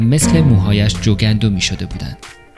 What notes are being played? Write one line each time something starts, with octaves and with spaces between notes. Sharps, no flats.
D1 F#2 F3 A#3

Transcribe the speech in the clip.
مثل موهایش جوگندو می شده بودند.